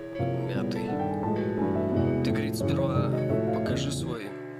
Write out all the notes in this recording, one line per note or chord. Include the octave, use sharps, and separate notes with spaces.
C3 F3 A#3 F5
A#2 G3 B3
G2 D#3 G3 F#5
G5
G#5
A2 F3 G#3 A5
G2 E3 A3 G#5
E5
E2 C3 E3 G#3 B3
A2 F3 A3
F#2 C#3 E3 C#5
C#5
C3 D#3 G#3 D5
D#5
A2 F3 A3 E5
F5
E2 C#3 F3 D#5
E3